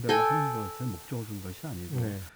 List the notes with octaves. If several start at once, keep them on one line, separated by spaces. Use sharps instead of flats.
A4 G5 G#5